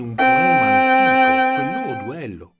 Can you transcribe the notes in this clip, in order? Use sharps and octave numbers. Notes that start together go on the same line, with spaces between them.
C4 G5